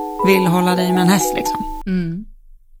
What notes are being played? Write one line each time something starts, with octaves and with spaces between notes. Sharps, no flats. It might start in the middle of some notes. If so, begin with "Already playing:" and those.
Already playing: D#4 G#4 B4 F#5 A5
G#4 B4 B5
A5
D#4 G#5
A5
F#4 B4
E5
G#5
D#4 F#5
F#4 B4 G#5
D#4 A5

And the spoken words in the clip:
vill hålla dig med en häst liksom. Mm.